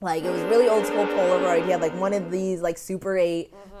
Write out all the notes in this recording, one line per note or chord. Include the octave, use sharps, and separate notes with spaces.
B3 C#4 D4 G#4 A#4 C5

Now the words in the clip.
like it was really old school Polaroid. He had like one of these like Super 8 mm-hmm.